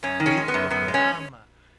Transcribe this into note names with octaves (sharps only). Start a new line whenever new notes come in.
F#2 C#4
D#3
C#4
G#3
B3
F#2
F#2 B3
G#3
C#4